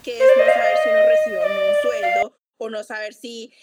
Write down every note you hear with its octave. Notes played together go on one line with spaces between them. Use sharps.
C5
D5
D#5
F5
D#5
D#5
D5
F5